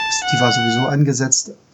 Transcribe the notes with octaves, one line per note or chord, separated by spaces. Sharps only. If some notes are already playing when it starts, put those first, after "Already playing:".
Already playing: A5
F#5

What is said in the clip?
die war sowieso angesetzt.